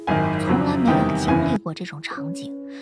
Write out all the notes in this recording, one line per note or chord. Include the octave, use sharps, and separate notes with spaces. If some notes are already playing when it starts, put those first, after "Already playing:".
G#1 F#2 D#3 G#5
F2 C#3 F#3
E2 C3 D#3 G3 G5
F#1 E2 C#3 E3 G#5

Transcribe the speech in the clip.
：“从来没有经历过这种场景，